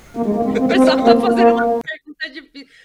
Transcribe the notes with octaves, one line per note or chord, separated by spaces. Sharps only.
A#3
G#3
A#3
C4
C4
C4
A#3
A#3